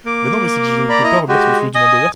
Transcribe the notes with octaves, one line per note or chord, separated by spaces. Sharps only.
A#3 D6
D5 A#5 B5
E4 D#5 A#5
G#3 F#4 G4
D#5 G#5 D#6